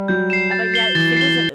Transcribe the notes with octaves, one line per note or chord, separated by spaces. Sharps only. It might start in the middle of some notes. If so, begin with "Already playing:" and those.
Already playing: G3
F#3 G6
C7 E7
A6
C7 G7
E3 A6
C7 G7